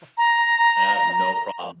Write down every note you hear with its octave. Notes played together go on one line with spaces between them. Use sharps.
A#5